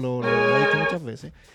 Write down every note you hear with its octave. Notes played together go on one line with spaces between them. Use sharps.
G#3 A#4 C#5 G#5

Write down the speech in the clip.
lo, lo, ha dicho muchas veces,